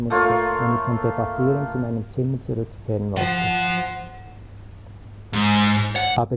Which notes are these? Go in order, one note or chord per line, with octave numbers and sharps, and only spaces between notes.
A3 A#3 F4 C#5
F3 C5 F#5
G#2
F#5